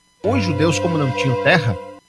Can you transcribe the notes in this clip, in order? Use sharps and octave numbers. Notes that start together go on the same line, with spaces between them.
G2 B4 C5 F5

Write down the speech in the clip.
os judeus, como não tinham terra,